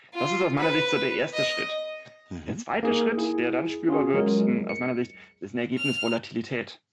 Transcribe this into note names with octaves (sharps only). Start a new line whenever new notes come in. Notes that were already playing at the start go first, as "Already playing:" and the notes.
F4
B4
D#5
A#3 D#4 G#4
E4 G#4
C#4 F4 F#4 G#4
F#3 G#3 A#4
C#7
F6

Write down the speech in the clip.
Das ist aus meiner Sicht so der erste Schritt. Der Mhm. zweite Schritt, der dann spürbar wird, ähm, aus meiner Sicht, ist eine Ergebnisvolatilität.